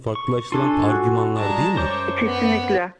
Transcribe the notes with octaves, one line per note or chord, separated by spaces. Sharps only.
C#6
D4 F4 A4 G#5
F#4
G3 G#3 A5 A#5
F#2 C5 C#5 D6 G6
B3 B4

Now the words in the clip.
farklılaştıran argümanlar değil mi? Kesinlikle.